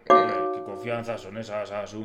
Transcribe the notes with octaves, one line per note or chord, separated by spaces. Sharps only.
D#4 F#4 C#5 F5 D6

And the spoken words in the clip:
¿eh? hombre, qué confianza son esas a su